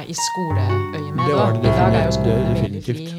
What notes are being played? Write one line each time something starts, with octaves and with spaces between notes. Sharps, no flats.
A#5
G2
F#4
C#6
A2
C2